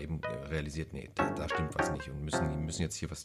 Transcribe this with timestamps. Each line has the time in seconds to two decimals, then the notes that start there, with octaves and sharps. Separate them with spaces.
0.23 B4 D#5
1.19 G1 F3 F#3 A3 C#4 E5
1.50 F#4 G#4 A#4 C#5
1.79 F3 F#3 C#4 D#4 G4 C#5
2.00 C5
2.33 C3 F3 F#3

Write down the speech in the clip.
eben realisiert, nee, da, da stimmt was nicht und müssen, die müssen jetzt hier was